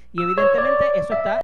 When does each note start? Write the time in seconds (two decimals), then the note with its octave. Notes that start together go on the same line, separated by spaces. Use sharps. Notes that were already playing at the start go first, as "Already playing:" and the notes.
0.18 E6
0.38 C#5
0.58 D5
1.12 E5